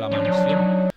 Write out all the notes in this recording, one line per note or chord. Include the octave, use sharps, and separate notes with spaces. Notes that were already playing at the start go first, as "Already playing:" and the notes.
Already playing: C#4
F3 D4
F3 C#4
F#3 D4
F#3 D#4